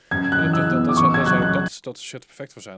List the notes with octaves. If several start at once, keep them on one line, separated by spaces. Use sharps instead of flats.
F#2 G#6
F#6
E3
E6
B3
D6
A1 C#6
G#6
F#3 F#6
F#6